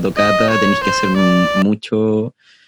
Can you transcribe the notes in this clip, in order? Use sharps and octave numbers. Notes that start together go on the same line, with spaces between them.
D#5
C#5
C5
D5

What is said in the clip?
tocata, tenéis que hacer mucho,